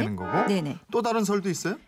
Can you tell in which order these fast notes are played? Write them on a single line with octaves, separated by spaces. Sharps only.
D4 G#4 D#4 A4 B3